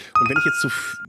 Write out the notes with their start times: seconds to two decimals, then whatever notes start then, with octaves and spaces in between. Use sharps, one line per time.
0.15 D#6
0.26 D#7
0.36 F6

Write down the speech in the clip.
Und wenn ich jetzt so,